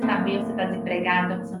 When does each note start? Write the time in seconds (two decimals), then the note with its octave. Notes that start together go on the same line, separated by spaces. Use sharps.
0.02 D#2 A2 C4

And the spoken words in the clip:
está ruim, você está desempregado, está passando